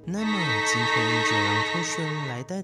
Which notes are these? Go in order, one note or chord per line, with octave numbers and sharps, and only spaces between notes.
D#4 A4 A#5 C#6 A#6 B6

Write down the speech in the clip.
那么今天就让兔孙来带。